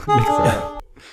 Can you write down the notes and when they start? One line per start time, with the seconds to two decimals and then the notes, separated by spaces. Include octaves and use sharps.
0.08 G#4
0.18 A4
0.28 D4